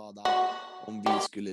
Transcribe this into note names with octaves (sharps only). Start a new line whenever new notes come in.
F#4
G4